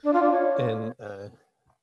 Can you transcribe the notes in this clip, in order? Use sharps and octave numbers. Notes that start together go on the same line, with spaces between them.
D4
F4
D4
C#5